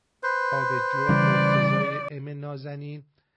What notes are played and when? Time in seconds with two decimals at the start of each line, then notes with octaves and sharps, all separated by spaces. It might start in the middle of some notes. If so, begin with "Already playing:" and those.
0.23 B4 C5
1.09 C#3 E3 G3 D5